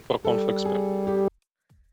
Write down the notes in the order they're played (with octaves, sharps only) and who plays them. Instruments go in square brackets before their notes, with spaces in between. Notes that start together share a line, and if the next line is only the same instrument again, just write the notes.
[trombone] G3 [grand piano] A4
[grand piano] G#4
G4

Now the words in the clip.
ProConf Expert.